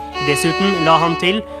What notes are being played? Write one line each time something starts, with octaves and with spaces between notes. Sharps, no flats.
F#4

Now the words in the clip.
Dessuten la han til